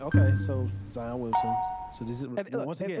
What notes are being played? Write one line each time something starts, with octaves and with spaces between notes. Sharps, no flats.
G2 G6
F#5 A#5